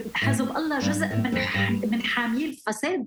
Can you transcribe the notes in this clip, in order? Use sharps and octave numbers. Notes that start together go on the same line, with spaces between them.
A2
G2
A2
F2
G2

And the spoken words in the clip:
حزب الله جزء من من حامي الفساد